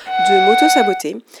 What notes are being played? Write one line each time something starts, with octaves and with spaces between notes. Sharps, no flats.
F#5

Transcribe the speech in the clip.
de m'auto-saboter,